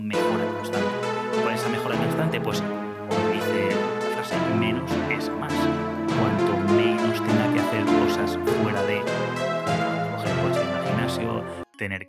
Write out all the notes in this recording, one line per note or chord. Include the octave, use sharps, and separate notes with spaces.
G#2 F3 A3 B4
B2 G#3 B4
A4
B2 A3 A4
G#4
E2 C3 E3 A3
G#2 G#3
G#2 F3 A3 A4
B4
B2 G#3 A4
A4
F2 C3 F3 E4
F2 D3 A3
F2 D3 A3 E4
E2 C3 F3 A3 E4
F4
A2 G#3 F4
E4
B2 G#3 D4
E4
F2 D3 A3 F4
B2 A3 G#4
B4
E2 B2 G#3 C5
E5
A2 E3 G#3 F5
F2 C3 F3 E5
D5
F2 C3 F3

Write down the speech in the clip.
mejora constante. ¿Cuál es esa mejora constante? Pues, como dice la frase, menos es más. Cuanto menos tenga que hacer cosas fuera de, como tener que coger el coche y irme al gimnasio, tener